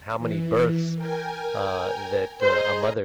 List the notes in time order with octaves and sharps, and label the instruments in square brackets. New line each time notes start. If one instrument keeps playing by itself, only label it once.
[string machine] E3
A#4 G5 G#5
[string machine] G#4 D#5 A#5 [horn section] C5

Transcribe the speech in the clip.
how many births uh, that uh, a mother